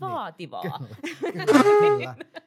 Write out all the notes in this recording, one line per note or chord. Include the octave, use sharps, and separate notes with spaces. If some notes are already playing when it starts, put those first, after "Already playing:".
A4
D4
C4
G#4